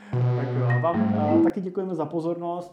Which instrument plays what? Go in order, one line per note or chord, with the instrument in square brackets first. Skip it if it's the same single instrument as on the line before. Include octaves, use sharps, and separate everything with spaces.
[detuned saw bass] B2
[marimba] A#6
[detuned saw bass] G#2 [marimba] G3 A3
[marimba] B3 E4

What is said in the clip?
Tak jo, a vám a, taky děkujeme za pozornost.